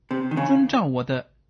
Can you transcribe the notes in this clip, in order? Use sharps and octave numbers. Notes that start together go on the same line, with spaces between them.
C3
D#3
C#3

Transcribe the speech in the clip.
遵照我的